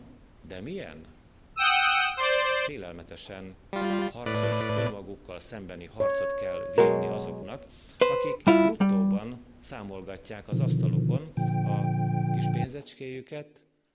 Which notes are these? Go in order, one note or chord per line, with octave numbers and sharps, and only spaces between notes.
F#5 G5 D#6 E6
C5 D5
G3 F4
A2 B4 D5
C#5
B2 F#3 G#3 A#4
B4 C5
G3 E4 F4
G3
B2 D3 D#3 F3
A#2 D3 F3 G5